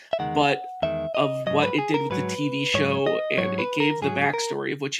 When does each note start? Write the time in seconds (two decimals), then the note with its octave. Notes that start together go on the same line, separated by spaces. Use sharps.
0.13 E5
0.19 E2 D#3 G#3 F#5
0.82 E2 D#3 G#3 E5
1.15 D#5
1.47 G#2 F#3 D#5
1.63 B4
1.79 G#4
1.94 A#4
2.10 G#2 F#3 B4
2.74 G#2 F#3 C#5
3.06 D#5
3.38 G#2 F#3 C#5
3.59 B4
3.80 A#4
4.02 G#2 F#3 G#4
4.34 A#4